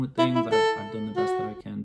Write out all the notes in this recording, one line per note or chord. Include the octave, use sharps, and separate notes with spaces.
E4
E4
A4
F#4